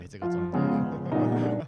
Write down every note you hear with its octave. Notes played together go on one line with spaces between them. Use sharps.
F3 F4
C#3 F3 G#3 B3
A#2 G3 B3 D#4
D4